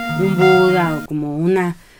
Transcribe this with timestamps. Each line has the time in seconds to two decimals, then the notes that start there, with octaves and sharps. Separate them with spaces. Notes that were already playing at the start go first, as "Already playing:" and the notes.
Already playing: A#3 F5
0.09 D#3
0.24 D#3
0.39 D#3 F5
0.54 D#3
0.69 D#4
0.84 A#3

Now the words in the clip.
un Buda o como una